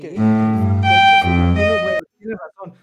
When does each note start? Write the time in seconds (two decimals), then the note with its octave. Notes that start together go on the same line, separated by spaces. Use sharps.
0.18 A2
0.57 G2
0.87 G5
1.27 F2
1.61 D#5